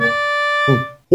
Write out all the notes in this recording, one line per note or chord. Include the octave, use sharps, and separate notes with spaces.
D5